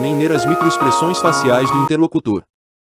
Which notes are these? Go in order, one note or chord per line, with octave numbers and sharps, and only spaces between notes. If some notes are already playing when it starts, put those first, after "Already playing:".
Already playing: G#3 A#4 D#5
F4 F6
D#6
C#6 F6
C#4 A#5 D#6
D#6
C#3 C#6 F6
C#6
D#3 A#5 D#6